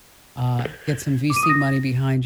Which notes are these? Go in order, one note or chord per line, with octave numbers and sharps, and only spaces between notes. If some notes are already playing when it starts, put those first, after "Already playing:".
D6
D#7
D#6
A#6